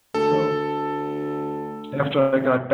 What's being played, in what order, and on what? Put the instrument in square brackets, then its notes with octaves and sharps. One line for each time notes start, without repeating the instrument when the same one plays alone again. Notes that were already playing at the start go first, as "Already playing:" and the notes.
[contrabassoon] D2 [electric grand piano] A4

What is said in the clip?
So after I got